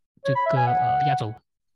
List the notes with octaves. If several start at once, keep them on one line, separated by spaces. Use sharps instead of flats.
C#5
B5
E5
G#5
F#5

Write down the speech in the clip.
这个呃亚洲，